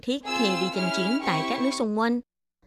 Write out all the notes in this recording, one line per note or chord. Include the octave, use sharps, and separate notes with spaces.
C4 F4 G#4 E6
C#4 E4 G#4 F6
C4 E4 G4 C#6